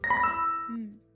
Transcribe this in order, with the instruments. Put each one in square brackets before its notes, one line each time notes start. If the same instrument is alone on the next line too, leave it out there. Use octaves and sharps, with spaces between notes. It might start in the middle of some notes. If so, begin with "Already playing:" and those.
[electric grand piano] A#6
B5
A#6
E6